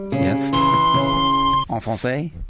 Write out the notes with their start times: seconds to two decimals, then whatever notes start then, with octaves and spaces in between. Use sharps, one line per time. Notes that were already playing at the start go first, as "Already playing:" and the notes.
Already playing: G3
0.12 C#3
0.53 E3 C6
0.94 C#3